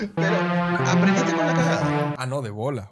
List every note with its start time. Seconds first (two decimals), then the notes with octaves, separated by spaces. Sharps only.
0.17 E3
0.29 F3
0.79 C3
0.92 F3
1.05 G3
1.18 E3
1.81 D3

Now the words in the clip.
pero, ¿aprendiste con la cagada? Ah, no, de bola.